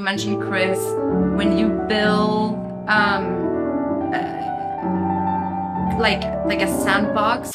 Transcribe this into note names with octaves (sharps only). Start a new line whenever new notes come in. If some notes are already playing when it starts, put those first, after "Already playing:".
A2 G3
G4
A4
G4
A4
G4
A4
A4
C#4
D2 D3 F#3 D4
D4
E4
E4
F#4
E5
F#5
G5
C#2 B2 F#3
E2 B2 G3 A5
G5
A4
F#4
E4
D4
C#4
D4
G2 E3 G3 E4
G5
F#5
G5
G5
F#5
G5
G5
A5
F#2 E3 G3 G5
A5
G5
A5
G5
A5
G5
A5
G5
D2 D3 F#3 A5
G5
F#5
F#5
E5
D5
E4
D4
C#2 B2 G3 C#4
D4
C#5
C#5
C#5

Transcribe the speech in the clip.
mentioned chris when you build um uh, like like a sandbox